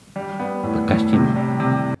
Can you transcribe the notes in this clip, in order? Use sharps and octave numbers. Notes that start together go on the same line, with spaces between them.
G3
B3
A2
A2
C3
G3
C3